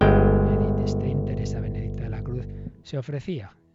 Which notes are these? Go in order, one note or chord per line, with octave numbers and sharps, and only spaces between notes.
G1 G#3 G5